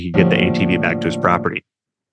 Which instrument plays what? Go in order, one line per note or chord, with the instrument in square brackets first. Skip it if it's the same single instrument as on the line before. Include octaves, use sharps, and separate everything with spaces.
[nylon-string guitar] A2 D3 F3 G3 A#3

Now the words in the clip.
can get the ATV back to his property.